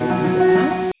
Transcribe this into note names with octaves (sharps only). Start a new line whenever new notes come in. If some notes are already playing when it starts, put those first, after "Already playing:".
Already playing: B2
F#3
F#3
F#4
F#3
F#3